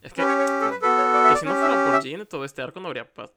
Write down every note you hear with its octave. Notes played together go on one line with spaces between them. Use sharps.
C#4 G4 B4
C#5
C#5
A4
B4
B3 F#4 A4 B4
C#5
D5
E5
D5
C#4 G4 C#5
E5
E5